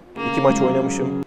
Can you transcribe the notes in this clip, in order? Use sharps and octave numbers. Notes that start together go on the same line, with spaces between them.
C#3 A#3
C#3
F#3
C#3
C#3
C#3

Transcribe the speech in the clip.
İki maç oynamışım.